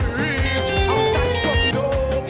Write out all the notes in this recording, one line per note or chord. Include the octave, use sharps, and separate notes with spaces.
C5
G4
A4
B4
A#4